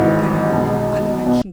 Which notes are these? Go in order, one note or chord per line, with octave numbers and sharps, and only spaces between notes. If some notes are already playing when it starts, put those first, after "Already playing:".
Already playing: G#1 G#2 E3
B1 B2 G#3
B2